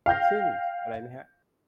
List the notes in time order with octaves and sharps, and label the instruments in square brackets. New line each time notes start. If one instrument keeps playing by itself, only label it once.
[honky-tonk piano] F5 G5 G6 A#6